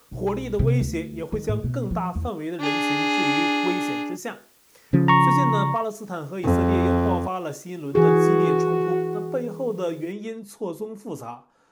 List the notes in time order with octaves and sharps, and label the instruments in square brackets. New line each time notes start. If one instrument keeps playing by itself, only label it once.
[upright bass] B1
C3
D2
D#3
A2
B2
F3
E2
[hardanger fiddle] D4 G#4
[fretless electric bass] C#3 F3 C#4
[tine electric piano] A#5 C#6
[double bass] F2
[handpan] E3 G#4 [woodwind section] F#4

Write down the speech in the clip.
火力的威胁也会将更大范围的人群置于危险之下。最近呢，巴勒斯坦和以色列又爆发了新一轮的激烈冲突，那背后的原因错综复杂。